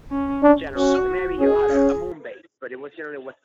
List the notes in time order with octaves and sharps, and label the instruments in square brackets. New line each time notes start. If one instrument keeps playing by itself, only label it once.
[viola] C#4
[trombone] D4
[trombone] C#4 [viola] F#4
[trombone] C#4 [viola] G#4
[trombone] C#4